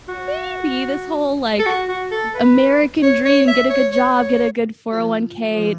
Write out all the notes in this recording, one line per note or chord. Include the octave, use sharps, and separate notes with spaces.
F#4
A4
F#4
F#4
A4
B4
C#5
C#5
E5
C#5
C#5
C#5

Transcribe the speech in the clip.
maybe this whole like American dream, get a good job, get a good 401k, Mhm.